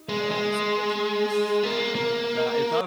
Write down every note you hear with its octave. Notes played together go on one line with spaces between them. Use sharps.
G#3
G#3
A#3
A#3